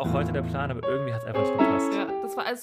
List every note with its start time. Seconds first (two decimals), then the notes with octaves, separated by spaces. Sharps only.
0.04 E2 A2 F4
0.83 C#5
1.34 C4 G#4 C#5
1.58 C#4 E4 A4 E5 A#5
2.08 G4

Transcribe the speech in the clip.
auch heute der Plan, aber irgendwie hat es einfach nicht gepasst. Ja, das war alles